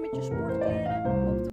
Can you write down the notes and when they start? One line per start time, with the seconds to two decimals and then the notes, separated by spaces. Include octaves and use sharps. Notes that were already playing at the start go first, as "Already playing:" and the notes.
Already playing: A4
0.13 C3
0.31 A1 A#4
0.48 A2 C5
0.61 D5
0.68 A1 D#5
0.86 A2 F5
1.05 C2 C5
1.23 A#2